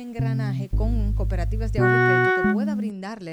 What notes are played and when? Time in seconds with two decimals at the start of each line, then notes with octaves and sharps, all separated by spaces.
0.19 C3
0.73 G#1
1.77 B2 F#4
2.44 G#3